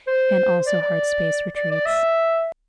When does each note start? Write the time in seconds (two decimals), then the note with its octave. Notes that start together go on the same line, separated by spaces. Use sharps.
0.07 C5
0.66 D5
0.82 D5
1.56 D5
1.71 D5
1.86 E5